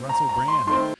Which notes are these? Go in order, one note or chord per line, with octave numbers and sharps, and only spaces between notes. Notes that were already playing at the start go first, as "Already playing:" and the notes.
Already playing: A2 C4
A#5
A#5
C6
D#3 A3 C4 C6